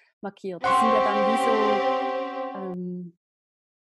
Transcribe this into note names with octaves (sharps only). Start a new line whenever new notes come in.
C4 C#4 G4 F#5 C6 C#6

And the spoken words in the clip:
markiert. Das sind ja dann wie so, ähm,